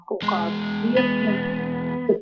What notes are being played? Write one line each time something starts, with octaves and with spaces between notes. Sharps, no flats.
E2 G#3
B3